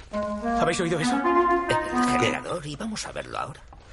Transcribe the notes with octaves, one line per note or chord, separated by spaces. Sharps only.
G#3
G#3
A#3
B3
C#4
F4
F4
F4
D#4
B3